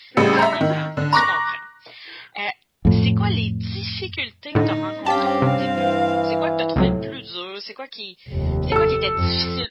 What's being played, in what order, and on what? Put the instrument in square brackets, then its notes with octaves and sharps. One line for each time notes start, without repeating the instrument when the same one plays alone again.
[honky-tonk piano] A1 A2 C#3 G3 E6 C#7
E5 A#5
D#3
D3
A#5 C#6 D6 F#6 A#6
[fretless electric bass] F2 A2
[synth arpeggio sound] A2 D3 [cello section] D#4
[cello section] G2 C4 [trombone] C#4 [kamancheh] G4 F5 [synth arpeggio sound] A5 B6
[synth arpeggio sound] C3 [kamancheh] F5
[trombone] E3
[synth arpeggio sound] C#2 C3 F#3 [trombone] A2
[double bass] F1 D#2
[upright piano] A4 E6
[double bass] F2